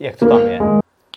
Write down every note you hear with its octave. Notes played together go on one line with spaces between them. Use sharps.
A#3
G#3